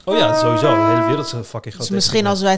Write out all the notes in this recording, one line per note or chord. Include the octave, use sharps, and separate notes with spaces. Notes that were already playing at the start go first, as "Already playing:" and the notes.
D#4
E4